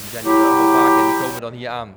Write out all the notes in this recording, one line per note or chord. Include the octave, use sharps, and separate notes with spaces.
F#3 E4 G4